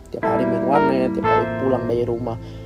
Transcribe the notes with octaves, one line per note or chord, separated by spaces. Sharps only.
G3 A#3 E4 A4
A#4
A#3 F4 A4 C5 E5